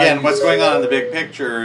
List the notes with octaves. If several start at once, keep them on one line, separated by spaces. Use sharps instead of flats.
G#4
C#5
G#4
D5
B4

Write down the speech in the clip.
values- What's going on in the big picture